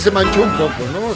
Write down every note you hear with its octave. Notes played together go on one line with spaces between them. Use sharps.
A1 F#2 D3 G#3 E4 E5 C6 E6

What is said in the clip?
se manchó un poco, ¿no?